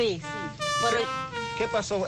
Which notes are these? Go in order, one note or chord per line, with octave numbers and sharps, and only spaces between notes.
D4
D5
C4
A#4